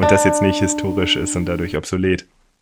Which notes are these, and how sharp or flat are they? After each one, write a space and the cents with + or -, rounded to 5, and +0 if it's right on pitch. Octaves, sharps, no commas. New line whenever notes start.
D4 +25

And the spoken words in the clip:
und das jetzt nicht historisch ist und dadurch obsolet.